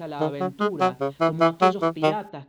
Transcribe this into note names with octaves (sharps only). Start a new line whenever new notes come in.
D#3
F#3
G#3
F#3
C#3
E3
E3
F#3
E3
D#3